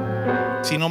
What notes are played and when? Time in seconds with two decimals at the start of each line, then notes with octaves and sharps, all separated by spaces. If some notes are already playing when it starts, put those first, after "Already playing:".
Already playing: A2 F#3 C4
0.25 B3 F#4 C5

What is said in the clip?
sino